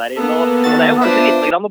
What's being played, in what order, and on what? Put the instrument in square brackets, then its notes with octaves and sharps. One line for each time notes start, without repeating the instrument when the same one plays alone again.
[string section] A#3 B3 [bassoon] A4
[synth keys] D#3 F#4 A6
[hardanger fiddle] D4 C5 [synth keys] F4 B4 E5